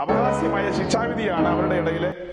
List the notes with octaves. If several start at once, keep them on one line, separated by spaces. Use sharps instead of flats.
C#2 C#3 G#3 B3 A4 C#5
B4 D#5
E4
E2 C#3 F#3 A3
D#4
E2 D#3 G#3 B3 D#4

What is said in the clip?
അപഹാസ്യമായ ശിക്ഷാവിധിയാണ് അവരുടെ ഇടയിലെ